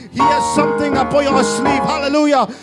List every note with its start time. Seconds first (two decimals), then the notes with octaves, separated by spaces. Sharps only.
0.19 D#2 A#5 C#6
0.56 D#3 G#3
0.92 D#2
1.29 D#3 G#3
1.65 D#2 G#5 B5